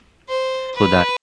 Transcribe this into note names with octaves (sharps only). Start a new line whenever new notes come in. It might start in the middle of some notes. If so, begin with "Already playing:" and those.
C5
B4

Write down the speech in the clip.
خدا